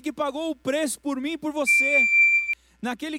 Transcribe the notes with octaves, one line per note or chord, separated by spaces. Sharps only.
D7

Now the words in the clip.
que pagou o preço por mim e por você. Naquele